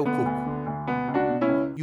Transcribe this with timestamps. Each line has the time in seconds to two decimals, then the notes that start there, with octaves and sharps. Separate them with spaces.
0.05 D3 B3
0.26 D2
0.46 D3
0.66 D2
0.87 B2 B3
1.08 C#2
1.14 D4 F#4
1.28 B2
1.41 C#4 E4
1.48 C#2